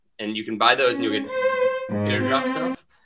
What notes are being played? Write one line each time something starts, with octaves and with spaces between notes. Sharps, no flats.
C#4
C5
G#2
C4